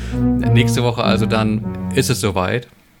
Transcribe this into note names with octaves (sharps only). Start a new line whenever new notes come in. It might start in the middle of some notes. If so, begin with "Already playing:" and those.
Already playing: B1 A#2
B2 B3
A#2 A#3
A#1 G2 A#2 G3
F#2 F#3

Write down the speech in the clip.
Nächste Woche also dann ist es soweit.